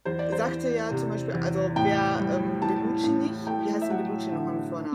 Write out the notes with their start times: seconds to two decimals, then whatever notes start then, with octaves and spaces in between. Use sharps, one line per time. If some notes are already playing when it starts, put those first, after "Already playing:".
0.05 E2 C5
0.19 D5
0.32 C5
0.48 E3
0.91 C3
1.34 E2
1.76 A2 G5
2.19 G3
2.62 E3 A5
3.04 A2
3.47 A3 G5
3.82 E5
3.89 F#3 F#5
4.32 D3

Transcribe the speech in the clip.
sagte ja zum Beispiel, also wer ähm, Bellucci nicht, wie heißt denn Bellucci nochmal mit Vornamen?